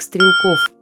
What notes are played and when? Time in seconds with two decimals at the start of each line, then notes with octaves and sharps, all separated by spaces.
0.20 F6